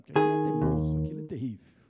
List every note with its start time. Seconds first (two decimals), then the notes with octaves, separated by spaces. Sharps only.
0.16 D#3 G#4
0.62 D#2